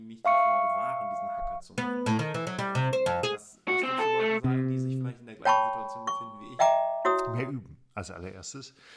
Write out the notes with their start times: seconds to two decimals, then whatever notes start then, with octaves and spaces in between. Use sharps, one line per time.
0.25 E5 F5 C#6 C#7
1.78 B3
2.06 A2
2.19 D#3
2.34 E3
2.47 F#3
2.59 G3
2.75 C3
2.93 C5
3.06 F2
3.23 G#4
3.68 F#4
3.83 C4
3.99 A4
4.20 A3
4.44 C3
5.45 C#5 G5 A5 B5 C#6
6.07 C#6
6.59 D#5 E5 G5 A#5 D6
7.05 E4 F#4 C#5 D#6